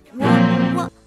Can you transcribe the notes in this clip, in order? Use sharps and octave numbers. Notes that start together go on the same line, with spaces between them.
A#2 F3 F#3 A#3 C4